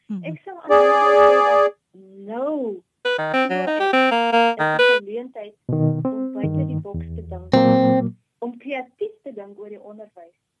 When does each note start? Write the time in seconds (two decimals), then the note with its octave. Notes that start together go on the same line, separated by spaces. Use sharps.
0.70 G#4 D5
3.05 B4
3.18 D#3
3.34 C4
3.50 F#3
3.67 D#4
3.80 G4
3.93 C4
4.11 A#3
4.33 A#3
4.59 D#3
4.79 B4
5.69 B2 D#3
6.05 C4
6.43 G2 D#3
6.94 E2
7.54 A#2 F#3 A#3 C4